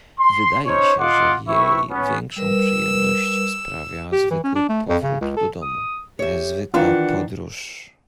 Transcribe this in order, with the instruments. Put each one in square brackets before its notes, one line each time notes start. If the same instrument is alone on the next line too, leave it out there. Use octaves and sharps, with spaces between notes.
[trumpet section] C6
C#4 D#4 C5 C#5
F4 D#5 F5 F#5 C6 D6
C4 E4 B4 E5 C#6
B3 C#4
[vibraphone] G3 A#4 B4 [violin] E6
[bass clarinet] G4
E3
C#4
D4
A3
F2
C#3
C#2
A4
[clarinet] D#6
[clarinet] G4 [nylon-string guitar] C#5 E5
[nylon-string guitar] D#3 E3 D4 [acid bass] F4 [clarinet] F#5